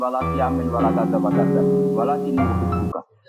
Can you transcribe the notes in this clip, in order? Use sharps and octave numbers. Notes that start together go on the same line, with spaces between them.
E2 E5 D6
F#3 C4 C#4 E4 F4
D3 F#3 G#3
G#1 F2 A#2 F4 F5 D6
E6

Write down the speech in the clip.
wala siyamin wala kada wa. Walakin buka.